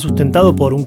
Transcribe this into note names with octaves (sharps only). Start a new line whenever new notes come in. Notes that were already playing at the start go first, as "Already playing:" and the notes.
F#2 B2 G#3 C#4
F#2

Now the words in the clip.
sustentado por un